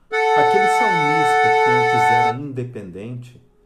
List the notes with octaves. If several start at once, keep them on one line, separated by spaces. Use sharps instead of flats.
A4 F#5